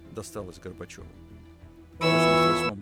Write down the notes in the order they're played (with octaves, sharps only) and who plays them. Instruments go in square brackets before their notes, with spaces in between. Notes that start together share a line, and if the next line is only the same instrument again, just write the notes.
[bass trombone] E3 [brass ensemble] B3 F4 B4 [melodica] A4 B5 [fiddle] C#5 E6